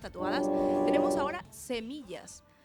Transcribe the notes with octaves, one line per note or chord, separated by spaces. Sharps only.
F#2 B2 G3 D4 F4 C#5